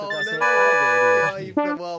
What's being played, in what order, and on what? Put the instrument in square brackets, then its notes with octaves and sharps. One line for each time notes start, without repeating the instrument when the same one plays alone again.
[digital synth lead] A6
[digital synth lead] B4 [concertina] D5 G#5
[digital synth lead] D4